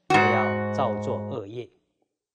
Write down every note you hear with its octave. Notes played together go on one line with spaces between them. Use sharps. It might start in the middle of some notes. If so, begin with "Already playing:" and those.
G#2 F#4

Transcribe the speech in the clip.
不要造作恶业。